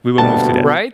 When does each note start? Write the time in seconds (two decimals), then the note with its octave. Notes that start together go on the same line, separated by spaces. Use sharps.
0.18 D2 B2 G3 A#3 B3 A5